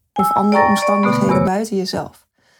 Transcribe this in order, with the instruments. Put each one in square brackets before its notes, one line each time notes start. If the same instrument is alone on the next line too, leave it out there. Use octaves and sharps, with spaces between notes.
[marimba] G#5 E6
D5 G5 A#5 C#6 A6 A#6
D5 C#6
B2 D3 A3 B3
E2 G2 C3 C#5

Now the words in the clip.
of andere omstandigheden buiten jezelf.